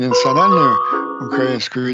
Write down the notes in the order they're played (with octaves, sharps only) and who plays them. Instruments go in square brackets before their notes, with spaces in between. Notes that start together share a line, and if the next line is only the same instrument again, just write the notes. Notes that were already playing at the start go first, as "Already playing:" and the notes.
[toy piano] F#4 B4 B5
C6
C#6
F#4 B4 D#6
C#6
D6
D#6
C#4 E4 G#4 C5
C#4 E4 G#4 C5